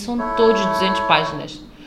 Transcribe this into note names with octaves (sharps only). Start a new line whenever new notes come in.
A3 E4 C#5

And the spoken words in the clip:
são todos 200 páginas.